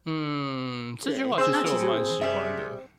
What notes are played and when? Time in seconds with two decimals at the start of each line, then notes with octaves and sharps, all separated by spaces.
1.38 C4 G#4 C5 E6
2.21 C3 G3 E5